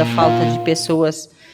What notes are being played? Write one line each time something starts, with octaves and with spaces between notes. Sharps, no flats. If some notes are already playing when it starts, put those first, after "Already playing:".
Already playing: A#2
F4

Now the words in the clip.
à falta de pessoas